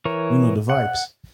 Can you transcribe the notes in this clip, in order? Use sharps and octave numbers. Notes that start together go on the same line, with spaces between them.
E3 A#4 C#5
F#5